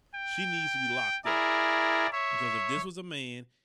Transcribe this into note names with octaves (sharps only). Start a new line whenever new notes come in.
G5
E4 G#4 A#4 D5
C#5 E5